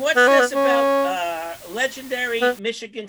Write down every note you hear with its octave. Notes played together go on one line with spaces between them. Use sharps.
B3
C#4
B3
C#4
B3